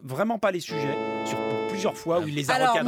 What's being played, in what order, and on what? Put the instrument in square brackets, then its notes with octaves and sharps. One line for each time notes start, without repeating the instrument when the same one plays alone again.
[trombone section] C#2 A2 [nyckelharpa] A4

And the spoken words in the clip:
vraiment pas les sujets sur plusieurs fois où il les a Alors recadrés.